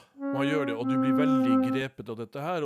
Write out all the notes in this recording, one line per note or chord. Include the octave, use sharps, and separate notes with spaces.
C#4
C4